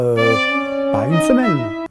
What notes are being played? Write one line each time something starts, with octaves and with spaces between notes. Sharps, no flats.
C4 D5
C#4
D#4 D#5
E4 E5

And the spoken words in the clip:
euh, pas une semaine.